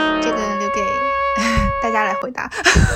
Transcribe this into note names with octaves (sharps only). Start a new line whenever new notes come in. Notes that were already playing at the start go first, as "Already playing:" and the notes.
Already playing: G#2 F#3 A3 D#4
C#5
C#5